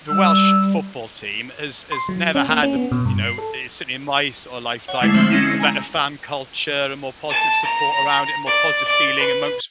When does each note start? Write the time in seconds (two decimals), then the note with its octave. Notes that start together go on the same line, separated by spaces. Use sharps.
0.10 G3 E6
1.92 C6
2.09 F#3
2.35 C#4
2.49 A#3
2.63 C#4
2.76 B3
2.92 B2
3.05 G2
3.23 C7
3.38 A4
4.88 C#5 F#5
5.01 D3 G#3 A3 E4 C#5 C7
5.14 F3 C4 C5 E5 F#7
5.30 G#3 C#4 D#4 E4
5.46 E6 A#6 C7
5.59 G#5 A#5
7.30 A5
7.64 A#5
8.46 D5
8.87 D5
9.19 B4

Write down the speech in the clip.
The Welsh football team has has never had, a, you know, certainly in my sort of lifetime, a better fan culture and more positive support around it and more positive feeling amongst